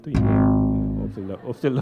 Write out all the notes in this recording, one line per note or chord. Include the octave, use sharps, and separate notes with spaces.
G#1 F4